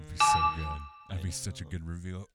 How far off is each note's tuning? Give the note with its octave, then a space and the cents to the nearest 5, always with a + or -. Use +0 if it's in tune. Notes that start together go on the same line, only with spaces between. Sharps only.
G#5 +45 D6 +0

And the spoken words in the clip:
It'd be so good. That'd be such a good reveal.